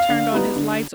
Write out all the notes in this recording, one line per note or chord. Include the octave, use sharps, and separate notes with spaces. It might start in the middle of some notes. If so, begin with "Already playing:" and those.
Already playing: F5
D3
G3 B3 D#4
D3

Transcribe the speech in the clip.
turned on his lights